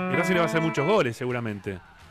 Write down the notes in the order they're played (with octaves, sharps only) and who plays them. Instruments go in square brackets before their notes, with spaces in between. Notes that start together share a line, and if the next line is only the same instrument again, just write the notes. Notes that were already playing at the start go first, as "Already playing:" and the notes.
Already playing: [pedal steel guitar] F#3
E4
A3
E4
E4